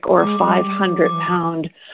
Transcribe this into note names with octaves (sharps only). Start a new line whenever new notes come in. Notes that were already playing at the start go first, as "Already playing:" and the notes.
G#3 D6
G3
G3
F#3
F3 D6
E3